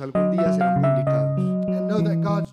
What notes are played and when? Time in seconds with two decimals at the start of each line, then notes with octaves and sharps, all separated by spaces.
0.15 F#3 D#5
0.38 E5
0.46 F#3
0.61 F5
0.76 C#3
0.83 E5
1.07 C#3 D#5
1.37 F#3
1.68 F#3
1.98 E3
2.29 E3